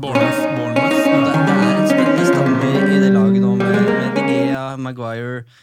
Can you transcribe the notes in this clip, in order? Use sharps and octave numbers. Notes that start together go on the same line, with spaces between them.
C#4
D#4
C#4
D#4
C#4
D#3
G3
D#4
C#4
C4
C#4
F3
C#3
C3
C#3
G3
G3
G#3
A#3
C#4